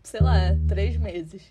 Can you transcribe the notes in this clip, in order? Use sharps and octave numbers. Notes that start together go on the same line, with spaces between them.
D#2